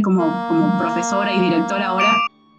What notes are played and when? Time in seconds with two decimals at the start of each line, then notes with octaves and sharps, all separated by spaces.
0.18 A#3
1.98 D6 D7 F7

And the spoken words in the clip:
como, como profesora y directora ahora,